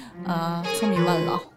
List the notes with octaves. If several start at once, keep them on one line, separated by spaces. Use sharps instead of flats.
F3 F#3
G#4 A#4 C#5 G#5
E3 F4 B4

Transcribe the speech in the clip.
呃聪明慢老。